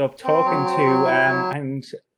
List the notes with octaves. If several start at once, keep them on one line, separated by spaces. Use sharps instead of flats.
C4
F#3
C4
F#3
E4
F#3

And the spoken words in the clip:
up talking to. Um, and